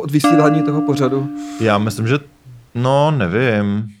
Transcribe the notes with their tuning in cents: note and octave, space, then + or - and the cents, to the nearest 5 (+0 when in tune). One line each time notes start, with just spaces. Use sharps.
D4 +0 F5 +0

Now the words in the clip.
odvysílání toho pořadu. Já myslím, že no, nevím.